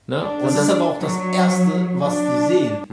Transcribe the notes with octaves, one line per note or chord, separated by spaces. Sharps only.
D4
F#3
D4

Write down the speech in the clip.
Das, Und ist aber auch das Erste, was die sehen.